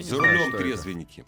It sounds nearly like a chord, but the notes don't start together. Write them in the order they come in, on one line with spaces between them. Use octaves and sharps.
D6 A#6 A6